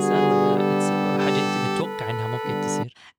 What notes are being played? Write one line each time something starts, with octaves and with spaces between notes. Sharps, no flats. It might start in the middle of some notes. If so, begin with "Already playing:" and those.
Already playing: D3 G3 B3 F#4 G#4
G4 A4
G4 A4
A4 B4
D3 G3 B3 D4